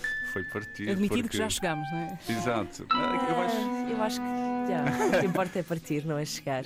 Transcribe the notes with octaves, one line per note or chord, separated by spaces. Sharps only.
A6
G5
F4
B3 B5 E6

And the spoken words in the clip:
Foi partir. Admitido que porque- já chegámos, não é? Exato. Ah, Eu Ah, acho. eu acho que já, o que importa é partir, não é chegar.